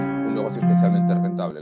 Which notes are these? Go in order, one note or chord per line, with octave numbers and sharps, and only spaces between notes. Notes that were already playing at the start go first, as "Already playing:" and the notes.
Already playing: C#3 G3 C#4 G4
F3